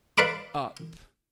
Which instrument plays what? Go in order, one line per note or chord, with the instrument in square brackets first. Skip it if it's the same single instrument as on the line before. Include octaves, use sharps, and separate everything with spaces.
[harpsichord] B4 D5 F5 B5 D6